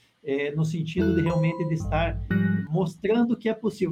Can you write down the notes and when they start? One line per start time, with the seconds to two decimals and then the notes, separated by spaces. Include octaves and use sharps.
0.98 F2 G3 E4 A4 F#6
1.26 C5 B5
1.80 A1 G2
2.30 G#2 F3 G3 F#6 A#6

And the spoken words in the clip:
é, no sentido de realmente de estar mostrando que é possível.